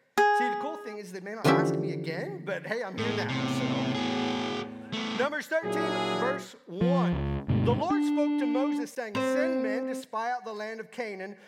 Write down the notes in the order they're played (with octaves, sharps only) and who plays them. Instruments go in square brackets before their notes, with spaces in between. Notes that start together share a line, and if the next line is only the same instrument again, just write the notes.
[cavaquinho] G#4
[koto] D3 E3 F3 C#4 G4 E5
[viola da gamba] E2 G#3 [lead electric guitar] A2
[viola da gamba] E2 A2 B3 [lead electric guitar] C3
[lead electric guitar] F#4 G#4
A3 B3
[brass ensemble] A#2 F#3 D4 E4 G#4
[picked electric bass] F3
C#2
D2 G2 B2 G#3
D4
[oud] C4 C5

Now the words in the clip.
See, the cool thing is they may not ask me again, but hey, I'm here now. So, Numbers 13, verse 1. The Lord spoke to Moses, saying, Send men to spy out the land of Canaan,